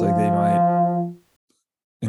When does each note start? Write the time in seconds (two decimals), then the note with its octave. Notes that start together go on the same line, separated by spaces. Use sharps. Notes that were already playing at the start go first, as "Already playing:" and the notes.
Already playing: F3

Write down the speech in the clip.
like they might, you